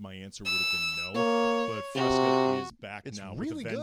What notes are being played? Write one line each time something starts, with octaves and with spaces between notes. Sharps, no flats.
E6
A#3 C#5
C3 F#4